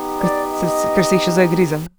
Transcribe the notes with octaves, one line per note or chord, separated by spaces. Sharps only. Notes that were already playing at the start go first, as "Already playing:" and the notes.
Already playing: B3 D#4 G4
D5
D#5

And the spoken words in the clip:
ker, se, ker se jih še zdaj grizem.